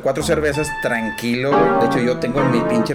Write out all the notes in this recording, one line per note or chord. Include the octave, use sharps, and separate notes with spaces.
D2
A5
C#3 G3 A#3 C#4 G4
E3
C#3 E3 F3 A3 D#4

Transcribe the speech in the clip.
cuatro cervezas tranquilo, güey. De hecho, yo tengo mi pinche